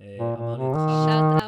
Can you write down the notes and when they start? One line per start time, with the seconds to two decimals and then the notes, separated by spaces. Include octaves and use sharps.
0.18 A#2
0.36 A#2
0.55 C3
0.75 D#3